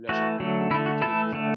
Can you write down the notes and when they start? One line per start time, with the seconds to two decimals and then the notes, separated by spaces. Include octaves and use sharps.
0.09 E3 A3 F#4
0.40 D3 F#3 A3
0.71 D3 E4
0.74 A3
0.86 F#4
1.01 E3 A3 E4 A4
1.33 D3 A3